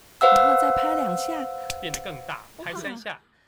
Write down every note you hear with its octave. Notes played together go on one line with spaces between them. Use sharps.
B4 C5 F5 F#5 E6